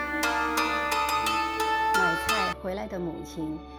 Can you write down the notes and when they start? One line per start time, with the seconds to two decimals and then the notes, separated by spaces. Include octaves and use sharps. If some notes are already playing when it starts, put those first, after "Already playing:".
Already playing: D4
0.23 A#3 D#6
0.57 D4 D#6
0.92 A4 D#6
1.09 D#6
1.26 A4
1.60 A4
1.94 A4 F6
2.29 A4 D#6